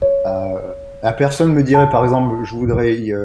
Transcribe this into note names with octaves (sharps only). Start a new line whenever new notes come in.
C#5
A5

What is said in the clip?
euh, la personne me dirait par exemple, je voudrais